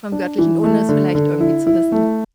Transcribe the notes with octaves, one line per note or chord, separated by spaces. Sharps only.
D4
E3
A3
D3
D3
E4
E4
A3